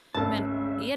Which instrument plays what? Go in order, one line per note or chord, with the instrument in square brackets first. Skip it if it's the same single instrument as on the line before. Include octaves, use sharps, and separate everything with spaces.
[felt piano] G#1 D2 [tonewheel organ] G#3 E5 [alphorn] C#4 [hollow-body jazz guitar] A5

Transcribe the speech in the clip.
Men är